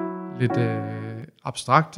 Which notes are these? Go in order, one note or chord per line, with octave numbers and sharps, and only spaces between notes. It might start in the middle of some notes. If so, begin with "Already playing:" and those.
Already playing: F#3 E4
E3 C#4 F#4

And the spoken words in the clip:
lidt uh, abstrakt.